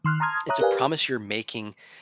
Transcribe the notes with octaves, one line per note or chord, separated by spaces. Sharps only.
D#3 C6 F6 F#6
A5 A#5 C6 D#6 F6 G#6
C#5 E5 A#5 D#6 F#6
G4 A#4 B4 D5 F5 G#5